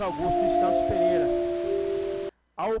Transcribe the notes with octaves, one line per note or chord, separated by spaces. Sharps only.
D4 A5
F4 F5
E5
D4
F5
C5 E5
D4
E5
F4
D5
D5
G4
G4
D5